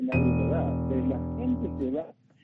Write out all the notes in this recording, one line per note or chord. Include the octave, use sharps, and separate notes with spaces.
E1 D#7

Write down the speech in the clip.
nadie lo da. De la gente que va